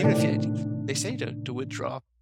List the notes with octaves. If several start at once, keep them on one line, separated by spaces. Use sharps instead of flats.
A2 C3 D#3 D4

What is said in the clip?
Even if you, they say to, to withdraw